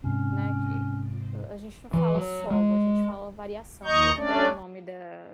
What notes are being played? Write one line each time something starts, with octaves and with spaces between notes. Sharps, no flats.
G#2 C3 C#4
E3
F#3
G#3
D#2 D#5 A#5 C#6 G6
A3 C#4 D4 D5